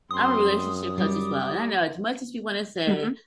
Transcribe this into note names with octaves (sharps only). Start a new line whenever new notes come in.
F#2 C4 C6 D#6
G3 D6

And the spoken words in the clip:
I'm a relationship coach as well. And I know as much as we want to say mm-hmm.